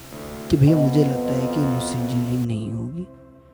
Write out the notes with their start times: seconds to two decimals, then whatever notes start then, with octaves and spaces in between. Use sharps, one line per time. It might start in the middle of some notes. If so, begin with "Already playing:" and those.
0.11 D2
0.67 F2 B2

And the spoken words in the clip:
कि भैया मुझे लगता है कि मुझसे इंजीनियरिंग नहीं होगी।